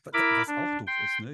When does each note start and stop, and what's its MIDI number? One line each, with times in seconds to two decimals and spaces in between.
0.13 0.42 64
0.13 0.42 70
0.13 0.42 83
0.13 0.42 86
0.47 0.77 62
0.87 1.18 79
0.87 1.18 84